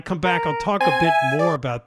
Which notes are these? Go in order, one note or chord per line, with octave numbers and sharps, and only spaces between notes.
A#4
C4 G#5
E5
G#4 D5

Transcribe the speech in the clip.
come back, I'll talk a bit more about